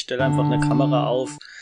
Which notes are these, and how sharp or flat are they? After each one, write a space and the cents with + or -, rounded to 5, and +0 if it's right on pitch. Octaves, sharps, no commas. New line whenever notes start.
D3 +5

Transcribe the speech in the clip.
stelle einfach eine Kamera auf,